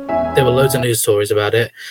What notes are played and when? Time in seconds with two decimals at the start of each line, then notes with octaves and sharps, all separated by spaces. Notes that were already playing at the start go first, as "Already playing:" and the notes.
Already playing: C#4
0.09 E2 E5 G#5
0.41 B2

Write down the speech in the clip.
there were loads of news stories about it.